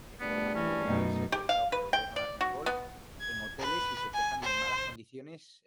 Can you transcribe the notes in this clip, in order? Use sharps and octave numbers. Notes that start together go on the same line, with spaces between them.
A#1 G3 A3 B3 D4
E3 C#4
F#2 B2 A3 D#4
G4
F5
B4
G5
D5
F#4
B3
G#6
B4
G#5
C5